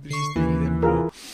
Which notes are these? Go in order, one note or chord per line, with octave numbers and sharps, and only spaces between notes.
D3 C#6 C7
D#2 E3
F4 G#4 A#4